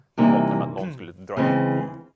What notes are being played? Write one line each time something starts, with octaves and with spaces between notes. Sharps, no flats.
C3 E3 G3 A#3 D#4
C#3 E3 G#3 C4